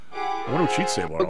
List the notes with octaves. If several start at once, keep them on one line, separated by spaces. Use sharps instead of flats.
E4 G4 G#4 F#5 D6
F4 G#4 A#4 C5 E5 F#5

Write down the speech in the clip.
I wonder what she'd say about this.